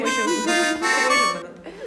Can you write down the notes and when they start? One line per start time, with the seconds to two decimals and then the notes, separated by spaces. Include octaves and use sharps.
0.06 C5
0.27 B4
0.47 D#4 F4 F5
0.82 C4 F#4 A4
1.09 D5 C#6